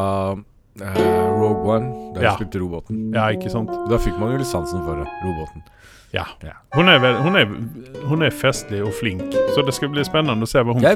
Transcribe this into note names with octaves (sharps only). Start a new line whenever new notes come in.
A3 F#4
A2
F#3
F4
G#5
C#5 D5 G5
B4
D4
D3
A#4
C#4
C5
B4
F#4
F#3
F5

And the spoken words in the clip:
uh, Rogue One, der Ja. ja. spilte roboten. Ja, ikke sant? Da fikk man jo litt sansen for det. Roboten. Hun er, vel, hun, er, hun er festlig og flink, så det skal bli spennende å se hva hun Jeg